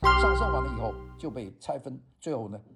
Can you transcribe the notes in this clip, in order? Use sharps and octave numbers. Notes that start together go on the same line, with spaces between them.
B1 G4 C6 F6